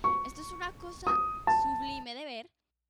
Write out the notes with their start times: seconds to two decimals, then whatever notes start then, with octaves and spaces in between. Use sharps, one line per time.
0.04 C#6
1.07 D#6
1.47 A5